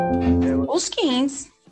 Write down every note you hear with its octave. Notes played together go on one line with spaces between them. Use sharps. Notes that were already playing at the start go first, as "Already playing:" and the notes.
Already playing: F3 G5
F2
F2